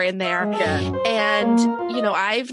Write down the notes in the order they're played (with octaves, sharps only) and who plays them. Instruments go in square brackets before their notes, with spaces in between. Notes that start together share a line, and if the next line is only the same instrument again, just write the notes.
[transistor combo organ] E5
G#3
A4
F#2
F#2
C5
C#5
A#3
A#4
F4
D#5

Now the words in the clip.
in there. Yeah. And, you know, I've